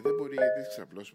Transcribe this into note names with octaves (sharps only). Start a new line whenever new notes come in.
G#4
C5 D#5